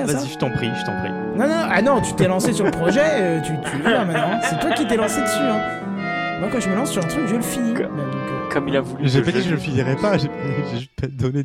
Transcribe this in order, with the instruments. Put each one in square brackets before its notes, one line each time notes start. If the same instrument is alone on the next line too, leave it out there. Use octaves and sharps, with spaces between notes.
[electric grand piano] D#3 [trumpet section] F#5 G#5
[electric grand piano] A3
F#3
F#2
F#3
D3
A2
A3
F3
[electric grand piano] F#2 [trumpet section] G5 A5
[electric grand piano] F#3
D#3
G2
G#3
E3
[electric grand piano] F#2 [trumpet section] F#5 G#5
[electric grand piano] G#3
D#3
D3
A#3
F3
E2
D#3
C3
[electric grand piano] F3 [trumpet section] F5 G5
[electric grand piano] D#4
A#3
A#2
C4
G3
[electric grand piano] A2 [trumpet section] E5 F#5
[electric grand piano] G#3
E3
A#2
C4
G3
[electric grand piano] E3 [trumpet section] D#5 F5
[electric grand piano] C#4
G#3
[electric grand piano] C3 [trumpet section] D5 E5
[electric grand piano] G#3
E3
[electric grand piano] C#3 [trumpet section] D5 E5
[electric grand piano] B3
F#3
[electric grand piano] D#3 [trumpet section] C#5 D#5
[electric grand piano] C4
G3
[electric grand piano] G#2 [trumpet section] C5 D5
[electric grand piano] G3
D#3
F2
F3
C#3
B2
B3
G3
F#3
C#4
A#3
[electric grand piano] F3 [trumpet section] A4 B4
[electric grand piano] D#4
A#3
[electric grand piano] F2 [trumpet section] A4 B4
[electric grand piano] F#3
C#3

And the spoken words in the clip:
Vas-y, je t'en prie, je t'en prie. Non, non, ah non, tu t'es lancé sur le projet, euh, tu, tu y vas maintenant. C'est toi qui t'es lancé dessus. Hein. Moi, quand je me lance sur un truc, je le finis. Même, donc, euh, Comme il a voulu. J'ai pas dit que je le le finirais pas, j'ai pas- j'ai juste pas donné